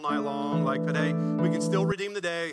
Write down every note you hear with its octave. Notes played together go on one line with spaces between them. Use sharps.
A3 D4
E3
A3 D4
E3